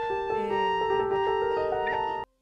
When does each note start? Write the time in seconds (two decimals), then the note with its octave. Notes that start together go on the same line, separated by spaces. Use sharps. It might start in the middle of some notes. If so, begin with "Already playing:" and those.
Already playing: A#4 A5
0.10 G4
0.30 A4
0.50 G4 A#5
0.81 A4
0.90 G4
0.99 A4
1.11 G4 A#5
1.27 A4
1.42 A#4
1.57 D#5
1.72 F#5 A#5
1.93 A5